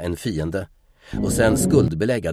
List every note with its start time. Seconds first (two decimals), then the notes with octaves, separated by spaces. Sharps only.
1.13 G#1 G#2
1.29 F1 A#2
1.46 F1 F2 C#3 B3
1.59 A1 F#3
1.72 F#2 B2 E3 F#3